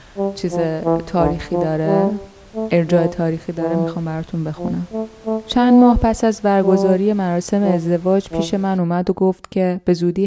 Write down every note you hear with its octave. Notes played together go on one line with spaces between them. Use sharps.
G3
F3
E3
D3
F3
G3
A3
F3
E3
F3
A3
A3
B3
G3
F3
E3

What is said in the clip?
چیز تاریخی داره. ارجاع تاریخی داره می‌خوام براتون بخونم چند ماه پس از برگزاری مراسم ازدواج پیش من اومد و گفت که به زودی